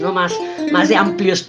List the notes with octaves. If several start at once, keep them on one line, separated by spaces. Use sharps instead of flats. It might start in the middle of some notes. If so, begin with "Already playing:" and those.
Already playing: G4
A4
F4
D#4
D4
D#4
E4
F4